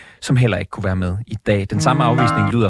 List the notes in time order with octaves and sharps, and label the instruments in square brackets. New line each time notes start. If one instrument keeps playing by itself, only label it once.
[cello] D#3
[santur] C4 D5 F5